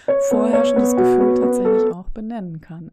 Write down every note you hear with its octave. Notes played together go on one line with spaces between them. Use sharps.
C#5
B3
C#5
B3
F#4
B3
B3
A4